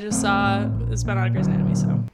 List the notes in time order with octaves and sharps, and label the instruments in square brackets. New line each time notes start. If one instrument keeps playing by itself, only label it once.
[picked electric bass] A#1 A3 C4
A2
A#1
A#2
A#1 D3 F#3
A#2